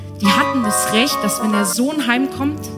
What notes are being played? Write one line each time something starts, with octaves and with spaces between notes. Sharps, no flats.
C#4 B5 D6 D#6
F#4 C5 D#5
C#4 D#5 C#6
A#3 B3 F#4
A#4 C5 D5 F5 F6